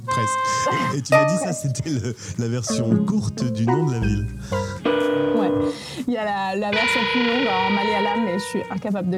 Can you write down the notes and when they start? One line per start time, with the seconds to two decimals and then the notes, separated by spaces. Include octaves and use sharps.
0.08 C5
1.12 D4 D5 D#5
2.67 A3 C#5 D#5
2.90 C#3 F3 G#3
3.37 A3 C5
3.67 F4 F#4 F#5 A#5 B5
4.02 A#1 G3 G6 D#7
4.52 G2 A#4 C5 B5 F6 B6
4.85 D4 A#4 B4
6.73 A#4 B4